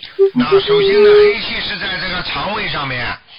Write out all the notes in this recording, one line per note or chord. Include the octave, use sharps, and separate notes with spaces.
G4
B3
G4
G#4
G4
G#4